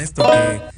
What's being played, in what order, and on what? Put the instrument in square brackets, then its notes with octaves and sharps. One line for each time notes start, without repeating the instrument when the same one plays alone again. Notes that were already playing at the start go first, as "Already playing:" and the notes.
[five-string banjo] D5
B3
D#5
D#4